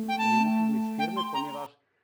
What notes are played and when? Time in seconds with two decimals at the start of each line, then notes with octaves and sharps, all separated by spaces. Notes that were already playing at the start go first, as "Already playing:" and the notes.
Already playing: A3
0.08 G5
0.18 A5
0.99 G5
1.17 C6
1.34 A#5